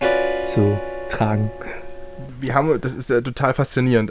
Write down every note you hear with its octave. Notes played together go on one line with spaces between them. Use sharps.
C#4 F4 F#4 B4 D5